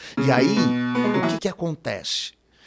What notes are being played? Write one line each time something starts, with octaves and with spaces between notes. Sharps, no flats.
C#3
C#3
B2
B3
G#3
F#3
E3